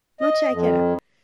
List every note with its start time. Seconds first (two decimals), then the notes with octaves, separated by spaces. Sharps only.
0.21 D#5
0.50 F2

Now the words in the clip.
متشکرم.